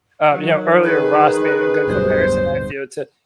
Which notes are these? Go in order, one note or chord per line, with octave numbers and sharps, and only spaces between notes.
D#3 F#3
G#4 B4
D1 G2 B2 C5